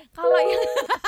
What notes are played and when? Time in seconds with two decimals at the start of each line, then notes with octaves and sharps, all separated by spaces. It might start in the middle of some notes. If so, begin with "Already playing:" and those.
0.24 B4
0.31 D#5
0.38 G#5
0.45 A4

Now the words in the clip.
Kalau yang